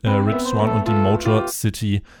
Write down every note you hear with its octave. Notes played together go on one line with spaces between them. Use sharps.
C4 B4
E5
B3
C5
A3
A4
F4 A4
F4 G4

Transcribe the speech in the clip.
äh, Rich Swan und die Motor City